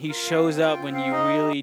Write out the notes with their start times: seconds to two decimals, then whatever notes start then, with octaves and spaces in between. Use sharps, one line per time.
0.09 F4 A#4
0.26 F5
0.35 C4
0.60 F4 G5
0.86 C4
0.94 F5
1.11 D#4 D#5
1.37 G4